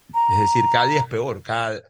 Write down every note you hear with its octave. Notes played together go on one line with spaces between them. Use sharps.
A#5